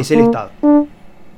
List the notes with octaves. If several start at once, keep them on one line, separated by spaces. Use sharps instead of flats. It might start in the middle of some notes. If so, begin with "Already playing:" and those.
A#3
D4